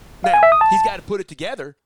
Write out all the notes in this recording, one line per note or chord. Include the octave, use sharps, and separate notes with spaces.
F5
G#5
E5
D#6
A5